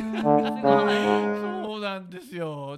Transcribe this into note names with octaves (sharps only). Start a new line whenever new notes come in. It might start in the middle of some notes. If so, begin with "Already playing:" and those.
Already playing: A3
D3
C#3 G#3
G#2